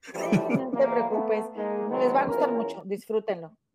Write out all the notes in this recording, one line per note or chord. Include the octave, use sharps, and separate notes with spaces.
A#1 F#2 E3 F3 G3 A3
B1 E2 E3 A#3
A3 B3
G#3 A#3 D#4
C#2 D#3 F#3 G#3 B3 C4
E2 C#4 F4 A#4